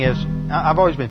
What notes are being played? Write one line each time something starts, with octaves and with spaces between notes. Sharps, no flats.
D1 D#3 G3 B3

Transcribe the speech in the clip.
is, I've always been